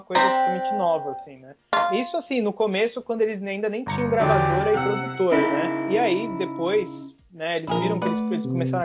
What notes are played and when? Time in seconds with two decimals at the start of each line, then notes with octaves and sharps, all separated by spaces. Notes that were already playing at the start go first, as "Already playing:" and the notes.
0.15 C4 D4 G4 A#5
1.73 F4
3.86 G1 A#5 C#7
4.19 E2 D3 F#3 G4 D5
4.74 C3 F#5 E6
5.32 C#3 D#4 E4
7.67 A#1 E4 G#4 A#4
8.02 A3 B4 D5 F#5
8.44 C3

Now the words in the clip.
coisa totalmente nova, assim, né? Isso, assim, no começo, quando eles ainda nem tinham gravadora e produtor, né? E aí, depois, né, eles viram que eles, eles começaram